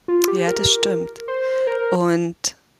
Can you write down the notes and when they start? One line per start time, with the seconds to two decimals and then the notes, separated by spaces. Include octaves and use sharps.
0.08 F4
0.28 G4
0.48 A#4
1.28 C5
1.67 A#4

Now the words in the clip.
Ja, das stimmt. Und